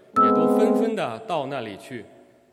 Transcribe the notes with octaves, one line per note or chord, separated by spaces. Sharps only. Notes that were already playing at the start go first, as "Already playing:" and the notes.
G#3 B3 C4 E6